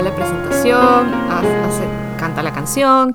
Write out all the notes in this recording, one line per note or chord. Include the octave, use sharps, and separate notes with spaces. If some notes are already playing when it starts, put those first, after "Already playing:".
Already playing: F1 F2 D#3 C#5 C#6
F4 F5
C#4 C#5
C4 C5
A#3 A#4
C2 C3 F3 G#3 G#4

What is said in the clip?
a la presentación, hace, canta la canción,